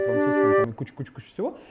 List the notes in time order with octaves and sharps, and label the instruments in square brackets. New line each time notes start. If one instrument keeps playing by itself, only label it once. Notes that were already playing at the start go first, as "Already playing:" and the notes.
Already playing: [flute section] G4 D5
D4
G4